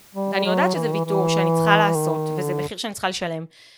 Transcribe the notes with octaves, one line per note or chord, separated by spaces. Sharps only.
G3
G3
F#3
E3
D#3
E3
E3
D#3
D3